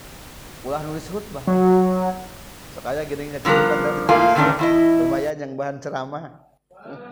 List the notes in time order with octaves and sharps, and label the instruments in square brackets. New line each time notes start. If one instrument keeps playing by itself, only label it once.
[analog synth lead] F#3
[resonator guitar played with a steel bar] D3 F3 G3 B3 A#4
G#2 A3 A#3 F4 G#5
A#2 D3 D#3 A3 C#4 D4
E2 E4 D#5